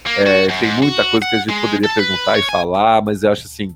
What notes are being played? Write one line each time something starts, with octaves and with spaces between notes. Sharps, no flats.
A#3
F#4
F#2
G#2
F#4
F#5
G#3
A4
B4
C#5
G#5